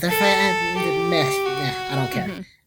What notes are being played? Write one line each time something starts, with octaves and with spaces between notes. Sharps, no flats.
A4
G4
F#4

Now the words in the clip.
They're fine. Meh, nah, I don't care.